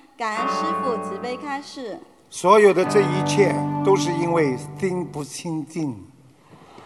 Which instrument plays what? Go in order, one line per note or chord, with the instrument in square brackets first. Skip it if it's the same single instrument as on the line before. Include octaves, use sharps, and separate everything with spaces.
[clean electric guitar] G2 F#3 G#3 A3
[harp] G1 B3 [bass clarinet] D4